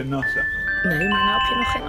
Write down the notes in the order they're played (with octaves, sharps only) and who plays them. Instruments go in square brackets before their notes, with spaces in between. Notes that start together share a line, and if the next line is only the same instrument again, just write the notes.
[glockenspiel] A6
G6
E7
C6 G6 F#7
E7
C7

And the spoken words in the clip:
a NASA. Nee, maar nou heb je nog geen